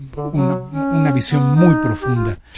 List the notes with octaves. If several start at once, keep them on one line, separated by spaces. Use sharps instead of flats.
D3
F#3
C#4
B3
D#4
G4
F4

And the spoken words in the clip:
una, una visión muy profunda